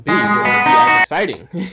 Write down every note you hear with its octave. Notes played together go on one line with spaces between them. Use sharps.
G#3
G#3
B3
D#4
F#4